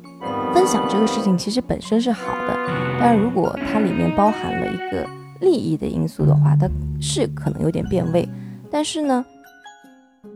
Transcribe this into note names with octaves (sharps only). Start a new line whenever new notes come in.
F2 D#3 F3 G3 B3 B5
B3 F4
C2 F2 F#4
C#4 E4
D#4
F#4
D3 G3
D2
B2 G3